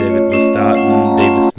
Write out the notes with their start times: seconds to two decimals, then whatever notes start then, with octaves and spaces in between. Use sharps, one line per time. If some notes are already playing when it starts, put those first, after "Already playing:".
Already playing: A3 C#4 F4 D#5
0.10 C#5
0.32 A3 C#4 F4 D#5
0.54 F5
0.75 A3 C#4 F4 F#5
0.90 A5
1.05 A#5
1.19 A3 C#4 F4 C6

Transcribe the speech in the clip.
wird wohl starten, Davis